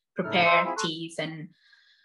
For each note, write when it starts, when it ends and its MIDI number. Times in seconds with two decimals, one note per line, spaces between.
0.24 0.42 45
0.24 0.42 49
0.24 0.42 63
0.24 0.42 64
0.24 0.42 69
0.24 0.42 89
0.45 0.62 65
0.45 0.62 72
0.45 0.62 75
0.45 0.62 82
0.45 0.62 88
0.65 0.73 60
0.65 0.73 64
0.65 0.73 65
0.65 0.73 68
0.65 0.73 76
0.65 0.73 83
0.77 0.85 69
0.77 0.85 82
0.77 0.85 84
0.77 0.85 85
0.77 0.85 90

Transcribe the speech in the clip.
prepare teeth and